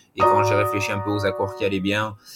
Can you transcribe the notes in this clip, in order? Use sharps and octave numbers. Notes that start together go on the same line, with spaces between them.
F#4 D5 A#5 D#6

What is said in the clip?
Et quand j'ai réfléchi un peu aux accords qui allaient bien,